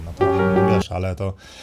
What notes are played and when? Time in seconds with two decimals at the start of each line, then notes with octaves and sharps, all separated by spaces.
0.21 G2 F#3 C#4 G4
0.39 A#4
0.56 G4